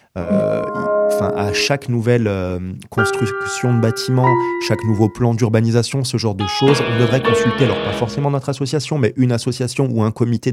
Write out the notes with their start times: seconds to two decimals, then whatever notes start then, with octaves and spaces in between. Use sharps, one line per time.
0.19 G#2 C#5 C6
0.50 F4
0.75 G#2 C#3 F3 F4
2.98 G4 F6 G6
4.24 F4 A#5 B5 B6
6.41 G#4
6.68 C#2 E3 A#3
7.25 A3 A#4 C#6 A6
7.59 E3 G#3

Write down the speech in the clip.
Mm enfin, à chaque nouvelle euh, construction de bâtiment, chaque nouveau plan d'urbanisation, ce genre de choses, on devrait consulter, alors pas forcément notre association, mais une association ou un comité